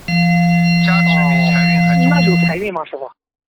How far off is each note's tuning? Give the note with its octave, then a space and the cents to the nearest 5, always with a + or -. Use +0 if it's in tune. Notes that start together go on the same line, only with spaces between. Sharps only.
F3 -35 F5 +5